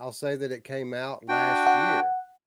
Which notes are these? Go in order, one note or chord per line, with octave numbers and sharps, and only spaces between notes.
D4 F#4 G5
F#5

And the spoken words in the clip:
I'll say that it came out last year,